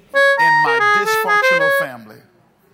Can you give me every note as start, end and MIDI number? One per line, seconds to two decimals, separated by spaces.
0.15 0.34 73
0.38 0.65 82
0.67 0.79 70
0.80 1.00 68
1.06 1.23 69
1.28 1.39 68
1.43 1.57 72
1.60 1.81 73